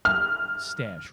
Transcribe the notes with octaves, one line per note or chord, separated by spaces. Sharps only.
F6